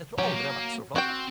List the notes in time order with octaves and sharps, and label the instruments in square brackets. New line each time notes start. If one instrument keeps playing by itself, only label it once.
[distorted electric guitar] F3 G4 [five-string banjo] F#3
[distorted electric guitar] A#3
[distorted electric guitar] C4 [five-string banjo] F#4 F#5 G5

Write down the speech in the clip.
Jeg tror aldri jeg har vært så flat, jeg.